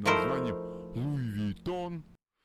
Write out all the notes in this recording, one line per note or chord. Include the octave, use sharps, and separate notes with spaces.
F3 A3 D#4 E4 A#4 C5